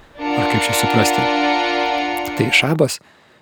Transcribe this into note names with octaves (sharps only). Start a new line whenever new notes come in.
D4 F4 A#4 F#5 C#7